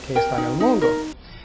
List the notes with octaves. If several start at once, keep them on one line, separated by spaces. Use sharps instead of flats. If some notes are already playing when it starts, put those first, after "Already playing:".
A#4 G5
D#4
D#4
A#4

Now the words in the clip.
que está en el mundo.